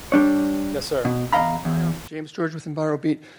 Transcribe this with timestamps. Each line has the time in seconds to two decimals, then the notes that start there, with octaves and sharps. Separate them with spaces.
0.12 G3 D4 C#5
1.05 B2
1.33 E2 G2 D#5 F5 A#5 B5
1.65 E2